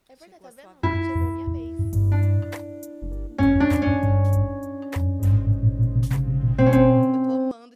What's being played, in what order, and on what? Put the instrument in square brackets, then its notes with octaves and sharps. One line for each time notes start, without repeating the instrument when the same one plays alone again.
[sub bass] F#2 [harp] E4
[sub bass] F2
E2
F#2
G2
[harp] D4
[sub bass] F#2 [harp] C#4
[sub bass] F2
[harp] D4
[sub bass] F2
[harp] C#4
[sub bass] F#2
G2
F2
F#2
G2
G#2
G#2
A2
A#2
B2
C3
C3
B2
[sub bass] B2 [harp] C4
[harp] C#4
C4